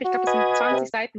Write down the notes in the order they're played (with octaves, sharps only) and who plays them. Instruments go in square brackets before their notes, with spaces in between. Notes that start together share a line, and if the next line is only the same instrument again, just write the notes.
[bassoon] F#4
[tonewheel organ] B4 D#5 G#5
[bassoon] C3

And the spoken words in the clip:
Ich glaube, das sind 20 Seiten